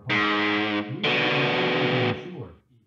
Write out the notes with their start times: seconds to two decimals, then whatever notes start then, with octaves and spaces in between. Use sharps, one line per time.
0.10 G#2
1.04 B2 D3